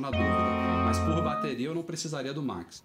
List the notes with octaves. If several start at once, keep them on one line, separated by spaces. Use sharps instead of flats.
F2 A3 C4 F#4 A#4 D#5